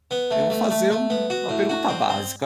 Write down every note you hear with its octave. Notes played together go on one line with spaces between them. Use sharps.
B3
A3
A3
A3
A3
B3
F#4
A2
F#4
C4
C4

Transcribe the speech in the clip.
eu vou fazer um- uma pergunta básica.